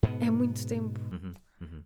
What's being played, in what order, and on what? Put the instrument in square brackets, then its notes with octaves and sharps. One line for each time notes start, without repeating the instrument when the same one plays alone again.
[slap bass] G#2 B2 B3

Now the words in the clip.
É muito tempo. Uhum, uhum.